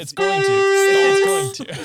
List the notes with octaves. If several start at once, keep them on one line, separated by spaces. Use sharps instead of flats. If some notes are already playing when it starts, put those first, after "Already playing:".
G4